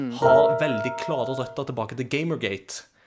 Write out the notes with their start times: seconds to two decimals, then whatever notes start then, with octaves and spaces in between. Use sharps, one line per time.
0.22 A#4 E5